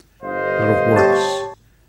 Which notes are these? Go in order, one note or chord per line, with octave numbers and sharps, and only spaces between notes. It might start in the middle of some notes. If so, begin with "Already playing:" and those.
G1 C5 D#5 F5
G4 C#5 A5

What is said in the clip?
not of works,